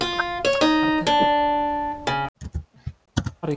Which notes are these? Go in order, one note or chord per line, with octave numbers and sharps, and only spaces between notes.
F4
C#5
D#4
D4
C#3